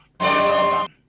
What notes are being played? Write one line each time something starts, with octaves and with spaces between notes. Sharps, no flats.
F2 G3 D5 C6